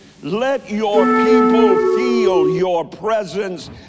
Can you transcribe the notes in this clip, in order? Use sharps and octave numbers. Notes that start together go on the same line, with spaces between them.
B3 A4
F#4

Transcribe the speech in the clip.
Let your people feel your presence